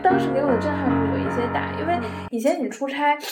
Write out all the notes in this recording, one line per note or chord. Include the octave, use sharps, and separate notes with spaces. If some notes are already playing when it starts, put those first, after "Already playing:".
Already playing: C#2
C#3 A#3 F#4
F#1
F#2 C#3
F#1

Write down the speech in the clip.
当时给我的震撼是有一些大，因为嗯以前你出差，